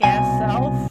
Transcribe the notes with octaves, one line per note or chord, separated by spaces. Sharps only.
C2 B2 G#5